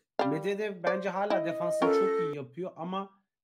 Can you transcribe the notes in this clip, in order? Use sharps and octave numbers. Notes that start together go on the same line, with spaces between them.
G3 F5
C5 D5
E4 D#5
C#4 F4 A4 A#4
A#6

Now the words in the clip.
Medvedev bence hala defansını çok iyi yapıyor ama